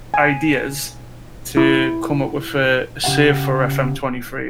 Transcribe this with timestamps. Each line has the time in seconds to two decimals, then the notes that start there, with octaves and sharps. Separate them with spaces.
0.14 G#5
1.57 E4
3.04 C#3 G4 F5 F#5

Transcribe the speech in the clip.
ideas to come up with a, a save for FM23.